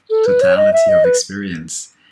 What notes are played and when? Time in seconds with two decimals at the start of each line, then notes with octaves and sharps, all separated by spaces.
0.10 A4
0.26 B4
0.42 C#5
0.57 D#5
0.73 E5
0.89 D#5
1.05 B4